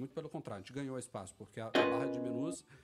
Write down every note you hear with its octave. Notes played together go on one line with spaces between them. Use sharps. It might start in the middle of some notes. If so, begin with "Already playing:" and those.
C#4 F4 A#4 B4 D#5